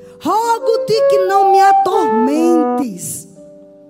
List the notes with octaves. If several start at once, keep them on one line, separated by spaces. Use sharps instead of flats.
C5
C#5
G5
A4
B3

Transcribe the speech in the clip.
Rogo-te que não me atormentes.